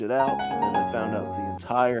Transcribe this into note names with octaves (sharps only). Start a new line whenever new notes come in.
A#5
C#2 G#5
F#5
C#3 A#3 G#5
A#5
F#2 G#5
F#3 A#3
F#2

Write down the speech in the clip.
it out, and they found out that the entire